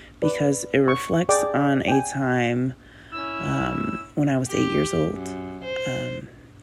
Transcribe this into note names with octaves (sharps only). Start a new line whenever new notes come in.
B4 D5
C#6
G#4 D5 G5 D6
G5 G#5
C#4 E4 E6
G4
F#2
C5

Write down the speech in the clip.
because it reflects on a time um, when I was eight years old. Um,